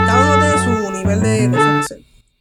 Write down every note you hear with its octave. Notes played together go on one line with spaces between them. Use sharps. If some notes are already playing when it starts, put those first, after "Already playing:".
Already playing: F#2 A4
F#2
F#2
A2
B2
D3 A4